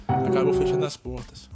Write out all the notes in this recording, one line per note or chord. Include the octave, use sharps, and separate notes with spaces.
C3 F#5
F#3